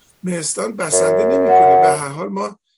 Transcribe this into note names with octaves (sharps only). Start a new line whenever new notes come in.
F#2
F#5